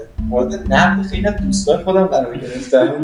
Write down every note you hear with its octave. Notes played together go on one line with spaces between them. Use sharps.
A3
G3
A3
G3